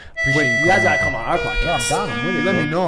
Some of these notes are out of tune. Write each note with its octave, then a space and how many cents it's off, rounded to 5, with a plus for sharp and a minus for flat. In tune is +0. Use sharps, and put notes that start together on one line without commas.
E5 -5
A#4 +40
A#3 +45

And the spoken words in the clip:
Appreciate But you. you guys coming gotta come on our podcast. Yo, I'm down. I'm with it. You let bro. me know.